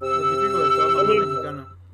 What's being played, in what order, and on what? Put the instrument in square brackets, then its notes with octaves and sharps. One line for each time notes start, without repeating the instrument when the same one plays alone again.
[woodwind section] C3 E6